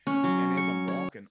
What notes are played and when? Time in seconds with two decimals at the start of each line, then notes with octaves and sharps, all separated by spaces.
0.07 C#4
0.24 F#3
0.57 C#6
0.88 C#5